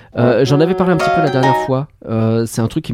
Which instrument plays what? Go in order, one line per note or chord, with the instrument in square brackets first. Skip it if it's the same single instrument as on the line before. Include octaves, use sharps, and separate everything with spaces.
[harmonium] A#2 A3 C4
F#3
[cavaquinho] C#5 D#5 F5
G5
D#4 G#5 A#5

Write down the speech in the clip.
euh, j'en avais parlé un petit peu la dernière fois, euh, c'est un truc qui